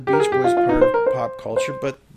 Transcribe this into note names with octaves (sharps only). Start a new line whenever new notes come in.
G4
A#4
G#4
G4
F4
F4
D#4
C5
A#4
C5
C5